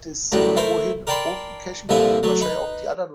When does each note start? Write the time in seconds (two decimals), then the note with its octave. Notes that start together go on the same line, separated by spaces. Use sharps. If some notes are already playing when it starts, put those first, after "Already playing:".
0.32 F#2 A2 D3 F#3 G3
0.56 A3 E4 A#4 C5
1.07 A#4 D5 G5 A5 B5 C6
1.89 C2 A#2 D3 F3 E4 G#5
2.23 F#3 A3
2.41 D#4 B4